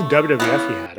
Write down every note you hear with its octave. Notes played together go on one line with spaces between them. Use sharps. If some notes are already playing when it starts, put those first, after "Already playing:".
Already playing: D3 A3
C#3 E3 B3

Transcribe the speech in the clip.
in WWF, he had